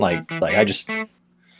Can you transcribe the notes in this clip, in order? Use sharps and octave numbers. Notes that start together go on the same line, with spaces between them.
E3
E3
G3
A3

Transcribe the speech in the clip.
Like like I just